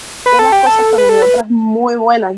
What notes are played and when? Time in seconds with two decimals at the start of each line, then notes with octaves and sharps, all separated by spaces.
0.26 B4
0.39 A4
0.52 G4
0.66 A4
0.98 B4
1.09 A4
1.22 B4